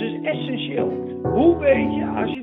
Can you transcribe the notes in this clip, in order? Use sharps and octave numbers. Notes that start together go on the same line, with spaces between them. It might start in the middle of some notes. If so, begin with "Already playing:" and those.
Already playing: E3 D4 F#4
D3 B3 E4
F#2 F#3 B3 F#4
E2 E3 B3 F#4
A2 A3 D4 F#4
E3 B3 D4 F#4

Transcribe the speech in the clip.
het is essentieel. Hoe weet je als je